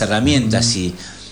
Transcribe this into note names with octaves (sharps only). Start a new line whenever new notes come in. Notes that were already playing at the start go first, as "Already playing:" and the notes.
F2
C3
A2
A#2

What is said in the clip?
herramientas y,